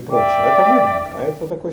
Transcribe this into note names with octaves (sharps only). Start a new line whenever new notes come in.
D5 E5 G5 D6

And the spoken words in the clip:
прочего. Это выдумка, а это такой